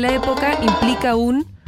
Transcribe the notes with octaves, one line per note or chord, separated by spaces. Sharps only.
C4
C4
D4
D#4
E4
G4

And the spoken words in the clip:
la época implica un